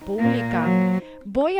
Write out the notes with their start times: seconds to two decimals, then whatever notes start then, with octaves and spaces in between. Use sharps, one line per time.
0.18 A#2 A#3
0.62 F#3